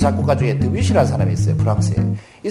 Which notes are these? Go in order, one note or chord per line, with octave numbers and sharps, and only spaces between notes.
F#2 G#3 B3
C#3
C#3
F#2 G#3 B3
F#2
G#3 B3
C#3
G#2 F3
G#2
D#3
G#2
G#2 F3
G#2 F#3 A#3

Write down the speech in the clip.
작곡가 중에 드뷔시라는 사람이 있어요. 프랑스에. 이